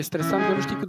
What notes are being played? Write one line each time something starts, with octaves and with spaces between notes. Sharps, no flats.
E3 C#4
G#3 D#4 G#4
C#3